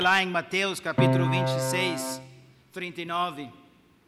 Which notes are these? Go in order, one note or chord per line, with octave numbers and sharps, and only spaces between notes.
G7
C3